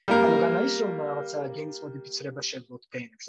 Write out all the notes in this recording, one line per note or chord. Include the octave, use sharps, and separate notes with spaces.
G3 A#3 A#4